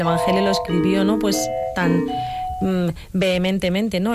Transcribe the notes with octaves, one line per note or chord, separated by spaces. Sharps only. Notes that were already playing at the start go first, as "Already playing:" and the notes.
B4 E5 F5 A5 A#5 C6
A#3 D#4 G#4 A#4
C5 E5 F#5
A#3 C4 D4 A4 A#4
F#5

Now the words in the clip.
Evangelio lo escribió, ¿no? Pues tan mm, vehementemente, ¿no?